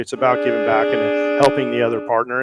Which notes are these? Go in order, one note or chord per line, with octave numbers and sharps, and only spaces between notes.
D4 G#4